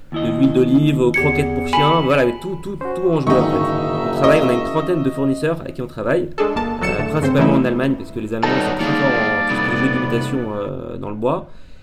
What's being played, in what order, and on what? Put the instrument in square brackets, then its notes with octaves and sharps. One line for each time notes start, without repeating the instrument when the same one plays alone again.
[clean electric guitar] D#2 E4 D#5
[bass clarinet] E2 [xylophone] G4 G#6 C#7
[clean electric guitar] G4 A4 [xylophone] G#5 [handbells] B5
[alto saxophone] C#4 [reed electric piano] F#4 C5
[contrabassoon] F#1 [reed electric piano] G#2 D3 D#3 [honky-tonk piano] D#4 C#6 [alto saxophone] E5
[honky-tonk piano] D#5 [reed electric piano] C#6
[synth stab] G#3 D4 G#4 A4
G1 A#3 A5
G1 F#3 A4 C#7 E7
A2 D3 A3
G2 C#3 C4 C5
D3 E3 G3 A3 D#4 E4
[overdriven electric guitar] D#3 G3 [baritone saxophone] F#3 [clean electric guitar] B3 A4 A5 [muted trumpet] D#4
[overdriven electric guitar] D#3 G#3 [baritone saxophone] F3 [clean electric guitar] G3 A#3 D#4 [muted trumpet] D5
[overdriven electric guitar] C2 F2 [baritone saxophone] B3